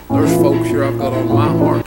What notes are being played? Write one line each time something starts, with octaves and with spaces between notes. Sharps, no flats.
A2 C#4
E4
E3
F4
A#2 E4
A#2
A#2 F4
E4
A2 F4
E3 E4
A#2 D4